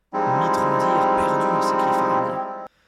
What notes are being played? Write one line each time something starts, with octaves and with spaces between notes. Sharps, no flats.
F3 G3 G#3 C4 D#4 E4